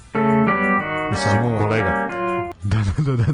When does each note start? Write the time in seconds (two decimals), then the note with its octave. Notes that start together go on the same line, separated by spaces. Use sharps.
0.15 C#3 A3 A4
0.47 F#3 G3 B3 G4
0.80 D#3 F#4
1.12 G3 A#3 C#4
1.45 D#3
1.77 G3 A#3 C#4
2.09 F#3 F4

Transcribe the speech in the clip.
mislim, Samo- kolega. Da, da, da, da.